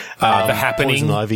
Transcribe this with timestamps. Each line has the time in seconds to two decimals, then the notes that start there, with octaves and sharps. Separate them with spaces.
0.25 G5
0.32 A5
0.40 E5